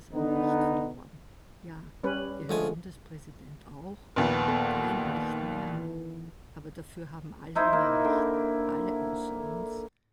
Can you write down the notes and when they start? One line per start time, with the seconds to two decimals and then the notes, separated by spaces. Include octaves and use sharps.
0.14 D3 B3 D#4
2.03 G3 C#4 B4
2.49 D2 F3 G#3 G#5
4.16 A#1 D#2 B3 B4
4.48 B3 A4
5.05 D#3
5.68 E3
7.55 D#4 E4 C5
7.73 A#3
8.04 D3